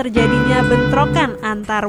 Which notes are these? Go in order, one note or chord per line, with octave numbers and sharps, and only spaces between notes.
C#2 D3 C4 B4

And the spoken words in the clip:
terjadinya bentrokan antar